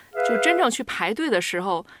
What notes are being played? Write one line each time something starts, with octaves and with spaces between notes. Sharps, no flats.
G#4 B4 E5 F5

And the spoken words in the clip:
就真正去排队的时候，